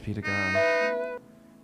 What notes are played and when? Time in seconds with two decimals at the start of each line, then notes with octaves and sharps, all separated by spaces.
0.24 D#4
0.55 B4 E5